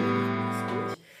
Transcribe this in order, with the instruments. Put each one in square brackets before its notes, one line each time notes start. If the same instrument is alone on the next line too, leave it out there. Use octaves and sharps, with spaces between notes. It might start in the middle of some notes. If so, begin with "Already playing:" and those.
Already playing: [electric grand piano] A2 G3 B3